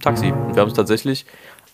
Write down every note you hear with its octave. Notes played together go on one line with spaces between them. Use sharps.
A#2
A2
C#3
A#2